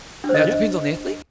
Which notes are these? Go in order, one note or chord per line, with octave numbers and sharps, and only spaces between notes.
D4
C5
D#5